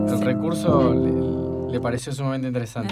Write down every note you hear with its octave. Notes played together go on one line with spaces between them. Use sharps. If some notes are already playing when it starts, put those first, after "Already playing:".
Already playing: G#2 F3 E5
F2 C3 E3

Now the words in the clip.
El recurso le, pareció sumamente interesante.